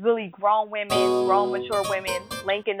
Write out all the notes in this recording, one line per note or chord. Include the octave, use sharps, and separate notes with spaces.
B2 G#3 B3 C#5 D#5
D5
C#5 D#5
A#4 C5
C5 D5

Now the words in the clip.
really grown women, grown mature women linking